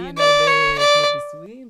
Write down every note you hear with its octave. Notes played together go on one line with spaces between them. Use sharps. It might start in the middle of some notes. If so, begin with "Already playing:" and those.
D5
C#5
D5